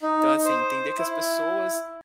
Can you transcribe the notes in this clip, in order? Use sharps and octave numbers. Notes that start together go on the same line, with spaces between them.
D#4
C5
E4